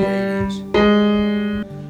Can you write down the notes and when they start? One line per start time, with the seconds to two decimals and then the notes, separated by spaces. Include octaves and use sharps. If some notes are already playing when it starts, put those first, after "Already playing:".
Already playing: G3
0.74 G#3